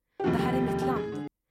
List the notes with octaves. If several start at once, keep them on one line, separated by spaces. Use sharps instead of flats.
G4
F1 D#2 C#3 F3 F#4
G4
G4
G4
G4
G#4
D3